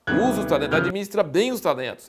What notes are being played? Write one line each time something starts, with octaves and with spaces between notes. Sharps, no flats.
D2 C3 D#3 G3 B3 F#6 G#6
C#3 F3 F6 G6